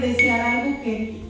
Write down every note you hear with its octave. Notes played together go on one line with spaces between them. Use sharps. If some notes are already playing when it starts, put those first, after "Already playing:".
C#7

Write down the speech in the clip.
desear algo que,